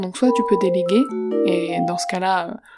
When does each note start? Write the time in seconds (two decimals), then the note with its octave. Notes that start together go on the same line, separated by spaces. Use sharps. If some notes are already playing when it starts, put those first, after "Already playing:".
0.24 A#4 G5 B5
0.63 C5
0.86 E6
1.09 A3 F#4
1.31 D4 E4 A#4 D5
1.68 F5 G5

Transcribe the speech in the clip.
Donc soit tu peux déléguer, et dans ce cas-là, euh,